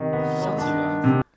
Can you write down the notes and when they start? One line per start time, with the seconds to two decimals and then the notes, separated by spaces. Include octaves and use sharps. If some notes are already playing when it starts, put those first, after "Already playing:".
Already playing: C3 D#3
0.13 B3
0.58 D4
1.04 C3